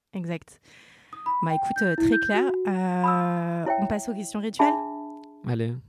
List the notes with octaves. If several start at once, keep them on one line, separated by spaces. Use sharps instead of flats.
D#6
B5
G5
G6
E4
G6
F#4
B5 D#6 E6
E4 C#5 E5 G5
D4 G#4 E5 A5 B5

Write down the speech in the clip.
Exact. Bah écoute, euh, très clair. Euh, on passe aux questions rituelles? Allez.